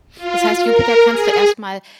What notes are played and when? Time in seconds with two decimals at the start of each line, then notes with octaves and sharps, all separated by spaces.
0.17 F4
0.63 A#4
1.09 G#4